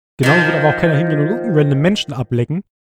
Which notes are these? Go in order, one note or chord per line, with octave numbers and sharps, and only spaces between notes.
D#3 F3